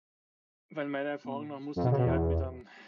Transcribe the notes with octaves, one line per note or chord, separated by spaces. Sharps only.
F2
B2
C#3
B2
E2